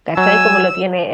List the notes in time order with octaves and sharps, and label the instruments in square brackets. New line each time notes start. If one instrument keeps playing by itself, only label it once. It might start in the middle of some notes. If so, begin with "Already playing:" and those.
[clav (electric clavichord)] F#3 [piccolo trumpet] G#5 [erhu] E6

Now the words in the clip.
¿cachai? Como lo tiene